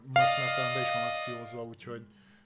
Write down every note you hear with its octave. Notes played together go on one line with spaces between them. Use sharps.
D5 D#5 F5